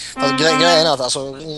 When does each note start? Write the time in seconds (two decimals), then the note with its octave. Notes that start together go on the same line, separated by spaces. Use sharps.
0.17 C4
0.47 C4